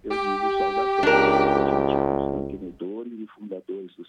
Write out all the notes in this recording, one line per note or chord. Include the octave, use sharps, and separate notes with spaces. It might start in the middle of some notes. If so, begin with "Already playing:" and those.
G4
C#2 D4 A#4